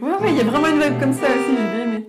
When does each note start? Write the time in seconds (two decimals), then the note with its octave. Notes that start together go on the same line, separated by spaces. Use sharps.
0.19 A#2 E3 G#3
0.53 G4
0.85 B2 A3
1.19 B3 G4 A#4
1.56 E4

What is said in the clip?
Ouais, ouais, il y a vraiment une vibe comme ça aussi, j'ai bien aimé.